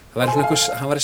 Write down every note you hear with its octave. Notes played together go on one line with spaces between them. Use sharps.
C5
G#5
A4
G#5
F5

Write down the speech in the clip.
það væri svona einhvers, hann væri